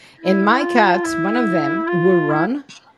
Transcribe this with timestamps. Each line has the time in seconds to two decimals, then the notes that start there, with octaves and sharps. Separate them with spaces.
0.20 E4
0.62 F4
1.04 E4
1.87 F4
2.30 E4